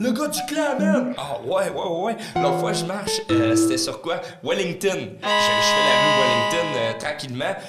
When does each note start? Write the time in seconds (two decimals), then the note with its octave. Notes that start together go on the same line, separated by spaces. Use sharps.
0.05 A3
0.21 D#5
0.36 F#5
0.50 D4
0.66 F#5
0.79 G3
0.95 B3
2.35 E3 F4 F#5
3.07 A4
3.30 G#2 E4
5.23 G#3 B5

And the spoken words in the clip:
Le gars du clan, man! Ah ouais, ouais, ouais, ouais. L'autre fois, je marche, euh, c'était sur quoi? Wellington. Je, je fais la rue Wellington euh, tranquillement.